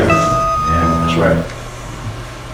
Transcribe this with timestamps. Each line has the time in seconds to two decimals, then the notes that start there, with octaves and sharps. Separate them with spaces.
0.10 E5 D#6
0.82 E2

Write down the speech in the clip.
Yeah, that's right.